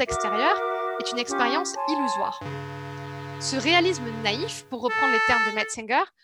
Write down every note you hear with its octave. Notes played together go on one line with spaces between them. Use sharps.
F#4 A#4 E5 D6
C#4 F4 G4 D6
C#5 G#5 A5 C6
G2 C#3
A4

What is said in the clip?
extérieur est une expérience illusoire. Ce réalisme naïf, pour reprendre les termes de Metzinger,